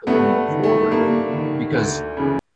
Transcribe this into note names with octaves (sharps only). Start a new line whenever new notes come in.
G2 A3 B3
D#3
A3
G2 A#3
D#3
D2
C#3 E3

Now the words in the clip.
a little more forward, because